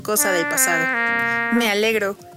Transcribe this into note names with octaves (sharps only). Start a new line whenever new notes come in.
D4
C4
A#3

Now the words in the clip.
cosa del pasado. Me alegro.